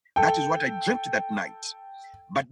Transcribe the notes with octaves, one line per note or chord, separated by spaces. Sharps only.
A4 G5